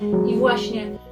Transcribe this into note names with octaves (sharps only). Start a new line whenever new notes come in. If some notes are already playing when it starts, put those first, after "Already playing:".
Already playing: G#3
F#3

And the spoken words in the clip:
I właśnie